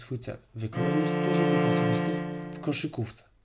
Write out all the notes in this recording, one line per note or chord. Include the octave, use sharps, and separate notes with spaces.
D3 F3